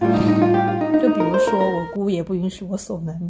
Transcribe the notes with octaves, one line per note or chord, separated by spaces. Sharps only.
A2 G3 F4
D#4
D#4
F4
G4
F4
D#4
D#4
D#4
A#4
C5
A#4
A#4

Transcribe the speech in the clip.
就比如说，我姑也不允许我锁门。